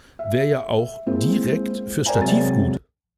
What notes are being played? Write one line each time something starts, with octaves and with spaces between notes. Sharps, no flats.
E5
G#3 A#3 C4 E4
A#4 C5 D5 G5 G#5 A#5
C3 F#3 G#3 C#5 A6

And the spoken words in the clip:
wäre ja auch direkt fürs Stativ gut.